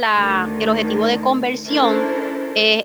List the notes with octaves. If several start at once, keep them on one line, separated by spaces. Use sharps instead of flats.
D2 D3 D#3
C#4 D4 E4 A4 A#4 C5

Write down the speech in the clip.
La, el objetivo de conversión es,